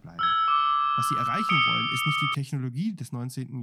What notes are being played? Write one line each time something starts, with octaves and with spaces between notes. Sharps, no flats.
E6 F6 G#6
D6
D#6 C#7 D7 G7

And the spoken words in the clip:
bleiben. Was sie erreichen wollen, ist nicht die Technologie des 19.